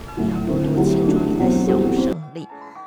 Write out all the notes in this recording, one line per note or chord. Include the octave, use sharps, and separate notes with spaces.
A2 F#3 A3 E4
D3 A3 C4 E4
F#3 A3 E4 G4
E3 A3 D4 F#4
B2 F#3 C4
E3 G3 C4 F#4 A4
C4